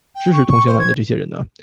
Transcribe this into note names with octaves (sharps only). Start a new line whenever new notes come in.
G5
C#6
C#6
C5
G#6